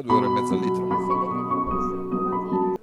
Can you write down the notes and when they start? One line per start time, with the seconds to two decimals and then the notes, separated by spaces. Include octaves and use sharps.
0.09 B2 B5
0.51 F#3
0.90 F#3 B5
1.10 C#6
1.30 B2 D#6
1.50 C#6
1.71 F#3 D#6
2.12 F#3 D#6
2.32 B5
2.51 F#3 A5